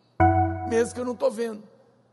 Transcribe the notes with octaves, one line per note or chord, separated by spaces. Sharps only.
F#2 E4 F#5